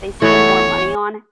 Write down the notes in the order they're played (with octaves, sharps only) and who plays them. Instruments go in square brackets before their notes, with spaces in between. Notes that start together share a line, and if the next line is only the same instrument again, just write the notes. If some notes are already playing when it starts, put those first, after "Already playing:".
[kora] E3 B3 [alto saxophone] A3 [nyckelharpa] C#5